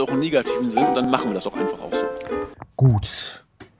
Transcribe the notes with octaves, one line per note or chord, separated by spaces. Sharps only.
F4 G#4 B4
F4 G#4 B4
G5
D#4 G4 B4 F#5
D#4 G4 B4 E5
D4 F4 A4
D4 F4 A4 C5
D4 F4 G#4 B4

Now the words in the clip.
auch im negativen Sinn. Und dann machen wir das doch einfach auch so. Gut.